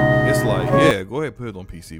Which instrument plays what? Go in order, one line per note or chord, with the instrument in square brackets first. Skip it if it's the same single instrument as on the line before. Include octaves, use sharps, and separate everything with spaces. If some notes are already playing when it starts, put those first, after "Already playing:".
Already playing: [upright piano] C#2 B2 G#3 D#4 F#4 [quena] D#5
[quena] D#5
[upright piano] C#3 E3 [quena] C#5